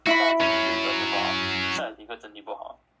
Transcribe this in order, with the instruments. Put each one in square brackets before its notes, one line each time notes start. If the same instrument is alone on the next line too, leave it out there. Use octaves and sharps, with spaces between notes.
[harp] E4 E5 B5 [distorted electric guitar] F#4
[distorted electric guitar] F#3 C#4